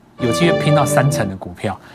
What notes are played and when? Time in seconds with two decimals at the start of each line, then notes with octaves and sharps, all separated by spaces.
0.19 E2 D5
0.40 D3 A3 C4 G4
0.61 G2
0.81 D3 G3
1.01 E2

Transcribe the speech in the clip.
有机会拼到三成的股票。